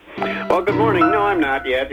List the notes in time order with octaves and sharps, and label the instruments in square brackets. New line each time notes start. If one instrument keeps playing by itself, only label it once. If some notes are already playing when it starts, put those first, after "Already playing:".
[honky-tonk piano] G3 E5
[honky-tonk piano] F#2 D3 [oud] B2 D#3 E4
[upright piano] F5 E6 F#6 [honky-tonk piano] E7